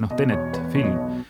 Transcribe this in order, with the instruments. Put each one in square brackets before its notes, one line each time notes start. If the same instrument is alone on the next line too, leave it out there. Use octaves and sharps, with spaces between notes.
[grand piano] B2 D#5
E2 C#5
E2 B4
B2 C#5
D#5
C#5
B1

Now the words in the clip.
noh, Tenet film,